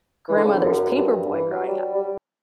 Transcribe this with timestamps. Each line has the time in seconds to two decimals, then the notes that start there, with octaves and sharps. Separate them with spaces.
0.28 E3
0.37 D3
0.45 C#3
0.55 E2
0.63 F#2
0.97 G2
1.33 E3
1.51 F#3
1.68 G3
1.94 G3